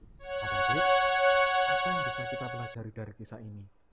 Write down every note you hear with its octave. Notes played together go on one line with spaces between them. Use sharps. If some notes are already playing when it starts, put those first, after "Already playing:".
C#5 F#5